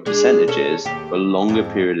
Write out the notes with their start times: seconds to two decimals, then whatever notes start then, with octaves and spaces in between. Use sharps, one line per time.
0.06 G#3 D4 G#4
0.48 C#4 A4 C#5
0.86 D#2 G4
1.48 F2 G#2